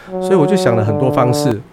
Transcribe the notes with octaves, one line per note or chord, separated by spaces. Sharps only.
F#3
D3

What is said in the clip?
所以我就想了很多方式。